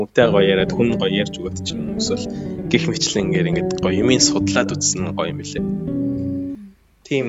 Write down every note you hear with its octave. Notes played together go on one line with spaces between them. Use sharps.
E3
E2 F#3
C#3 G3
F#3
G3
E2 G3
D3
F#2
E3
D3 F#3
G3
A3
G2 B3
G3
D3
F#3
F#3
G2 E3
D3
F#3
E2 E3
C#3 F#3
F#2 F#3
C#4
D4
D3
D4
G2
D3
G2
D3
E2 G3
B2 C#4
F#2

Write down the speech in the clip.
хүнтэй гоё яриад хүн гоё ярьж өгöd ч юм уу эсвэл гих мэтлэнгээр ингээд гоё юмыг судлаад үзсэн гоё юм лээ. Тийм